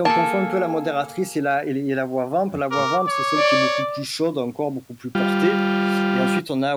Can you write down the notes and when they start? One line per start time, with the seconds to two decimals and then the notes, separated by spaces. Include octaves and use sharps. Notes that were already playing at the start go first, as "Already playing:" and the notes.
0.05 A#3 G#4 A4 A5
2.71 A#4 D6
3.08 C#5
3.37 D5
5.15 G3 F4